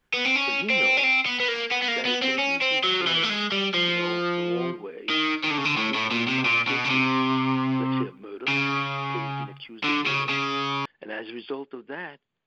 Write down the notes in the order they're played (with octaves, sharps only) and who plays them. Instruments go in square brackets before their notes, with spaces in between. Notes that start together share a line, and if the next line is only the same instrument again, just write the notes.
[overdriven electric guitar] B3
C4
C#4
C4
C#4
C4
B3
B3
A#3
B3
B3
A#3
B3
C4
C#4
C4
F#3
F3
E3
A3
G#3
G3
F3
D#3
D#3
D3
C#3
D3
A2
A2
A#2
C3
A#2
B2
C#3
C3
C#3
D3
C#3
C#3